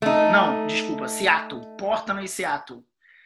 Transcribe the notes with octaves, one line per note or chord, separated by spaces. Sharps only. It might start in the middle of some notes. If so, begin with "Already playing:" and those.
A3 D#4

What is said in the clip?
Não, desculpa, Seattle. Portland e Seattle.